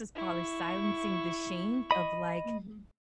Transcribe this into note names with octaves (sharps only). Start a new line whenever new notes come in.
E4 C#6
D#5 B5